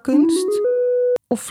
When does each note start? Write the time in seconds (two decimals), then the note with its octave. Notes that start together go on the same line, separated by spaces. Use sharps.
0.12 D4
0.23 E4
0.36 F#4
0.48 G#4
0.64 B4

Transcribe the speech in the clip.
kunst of